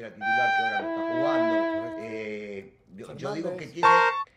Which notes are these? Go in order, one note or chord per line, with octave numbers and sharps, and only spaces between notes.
G5
E4
A#4 C5 A5 C#6